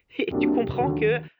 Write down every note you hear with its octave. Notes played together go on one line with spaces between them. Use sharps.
C2 C3 F#3 A#3 D4
D#2 D3 F#3